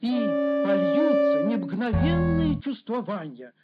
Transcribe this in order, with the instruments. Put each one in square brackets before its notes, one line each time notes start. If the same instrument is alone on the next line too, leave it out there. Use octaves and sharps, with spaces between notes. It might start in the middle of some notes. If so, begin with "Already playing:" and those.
[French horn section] C#4 [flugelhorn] D5
[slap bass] E1 [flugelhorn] C#5